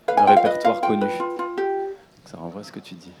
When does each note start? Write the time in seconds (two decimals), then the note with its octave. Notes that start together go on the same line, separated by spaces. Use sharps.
0.08 B4 F5
0.17 G#5
0.27 F4 G5
0.37 F5
0.45 B4 D#5
0.64 F4 F5
0.83 F4 G5
1.01 B4
1.20 F4
1.39 F4
1.58 G4